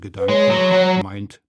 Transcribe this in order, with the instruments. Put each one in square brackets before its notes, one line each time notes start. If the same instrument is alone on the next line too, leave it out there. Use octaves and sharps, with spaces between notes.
[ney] B4
[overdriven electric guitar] G#3 [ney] C#5
[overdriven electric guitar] F#3
F#3